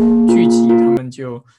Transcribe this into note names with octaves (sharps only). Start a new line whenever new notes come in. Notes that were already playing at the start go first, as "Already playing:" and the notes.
Already playing: A#3 G#4
F4
F4